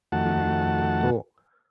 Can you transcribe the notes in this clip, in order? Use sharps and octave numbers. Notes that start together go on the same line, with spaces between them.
F2 D#3 A3 F#4 F#5 A5